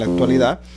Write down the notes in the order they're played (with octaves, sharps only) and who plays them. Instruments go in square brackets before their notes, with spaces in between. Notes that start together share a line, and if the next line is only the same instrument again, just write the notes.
[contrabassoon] F2